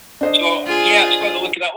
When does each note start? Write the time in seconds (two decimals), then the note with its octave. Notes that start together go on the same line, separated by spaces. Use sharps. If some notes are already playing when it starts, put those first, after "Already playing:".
0.21 D4 C5 D#5
0.66 F4 G#4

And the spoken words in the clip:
So yeah, it's got to look at that.